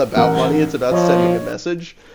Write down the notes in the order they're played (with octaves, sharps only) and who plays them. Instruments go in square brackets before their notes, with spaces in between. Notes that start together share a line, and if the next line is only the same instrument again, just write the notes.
[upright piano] A1 A#4 F#5
[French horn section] F3 [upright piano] C#5 D#5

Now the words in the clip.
about money, it's about sending a message